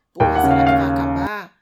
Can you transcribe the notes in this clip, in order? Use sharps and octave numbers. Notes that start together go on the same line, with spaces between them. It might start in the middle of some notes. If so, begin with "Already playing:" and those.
D#2 G5
F#5
C#3
F5
F5